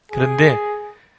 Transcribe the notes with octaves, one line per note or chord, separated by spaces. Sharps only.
G#4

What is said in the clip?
그런데